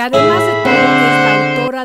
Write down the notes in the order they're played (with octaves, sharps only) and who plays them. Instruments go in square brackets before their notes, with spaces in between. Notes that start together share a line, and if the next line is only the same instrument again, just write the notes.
[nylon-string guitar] A2 [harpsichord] E4 G#4 [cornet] B5
[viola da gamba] D3 C5 [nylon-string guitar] C4 [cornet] F#5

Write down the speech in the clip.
además de todo es la autora